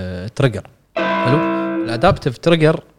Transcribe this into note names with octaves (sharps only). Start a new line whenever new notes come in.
E4 C5 E5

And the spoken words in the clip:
trigger حلو؟ ال adaptive trigger